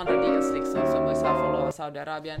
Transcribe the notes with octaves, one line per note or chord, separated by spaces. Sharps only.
C#4 F#4 A#4 D5 F5
C#4 D#4 E6
D#2 D#3 E5
C5 D#5 F5 A5 A#5 C6